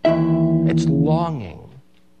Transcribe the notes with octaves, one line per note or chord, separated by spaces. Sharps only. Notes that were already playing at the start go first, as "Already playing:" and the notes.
D#2 E3 E4 E5